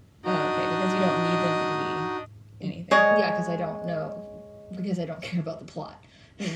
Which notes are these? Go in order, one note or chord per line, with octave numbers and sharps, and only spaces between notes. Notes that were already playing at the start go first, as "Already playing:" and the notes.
D4 D#4 F#4 D#5
G#3 C#5 D#5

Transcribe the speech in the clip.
Oh, okay, because you don't need them to be anything. Yeah, because I don't know, because I don't care about the plot.